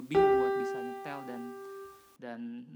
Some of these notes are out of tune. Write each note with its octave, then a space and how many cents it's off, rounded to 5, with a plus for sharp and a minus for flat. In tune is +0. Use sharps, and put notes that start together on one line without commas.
G4 +0